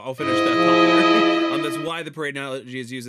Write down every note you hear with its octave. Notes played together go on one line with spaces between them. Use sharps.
G#2 E4 D#5
F3 G#4